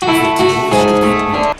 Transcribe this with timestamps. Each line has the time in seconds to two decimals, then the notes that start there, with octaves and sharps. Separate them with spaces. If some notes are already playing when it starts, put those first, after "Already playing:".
0.02 F#4
0.07 A3 E4
0.39 A3 F#4
0.72 G#2 G#4
1.03 A3
1.34 D3